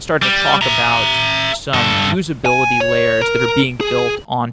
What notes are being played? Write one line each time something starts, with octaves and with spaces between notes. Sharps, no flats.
G3
E5 A#5
G2 A4
G#5
C#5
A#4
G#4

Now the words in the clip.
start to talk about some usability layers that are being built on